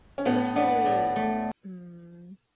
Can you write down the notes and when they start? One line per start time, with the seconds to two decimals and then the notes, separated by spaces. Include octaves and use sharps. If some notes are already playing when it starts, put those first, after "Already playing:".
0.18 C#4
0.25 A2 B3
0.56 B3 D4
0.86 A2
1.16 A3